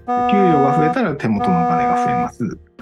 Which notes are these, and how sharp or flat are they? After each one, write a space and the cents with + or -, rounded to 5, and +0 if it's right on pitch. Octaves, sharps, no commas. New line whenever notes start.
B3 -10
B3 -20